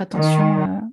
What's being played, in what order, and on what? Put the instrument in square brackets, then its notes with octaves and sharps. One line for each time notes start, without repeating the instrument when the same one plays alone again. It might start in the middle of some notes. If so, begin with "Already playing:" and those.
[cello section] D#3